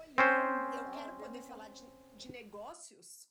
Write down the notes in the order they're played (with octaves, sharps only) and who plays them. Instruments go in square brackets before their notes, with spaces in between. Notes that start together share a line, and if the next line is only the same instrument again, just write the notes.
[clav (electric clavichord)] C4 C#4 C5